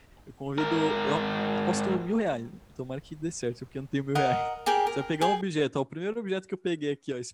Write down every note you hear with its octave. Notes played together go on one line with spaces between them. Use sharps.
G#2 A#4
A#4 D#5 F#5
G4 G#4 A#4 G5
A#4
G#4 G5